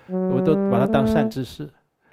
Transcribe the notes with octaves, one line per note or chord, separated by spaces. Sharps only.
F#3
G3
A3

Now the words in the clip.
我都把他当善知识，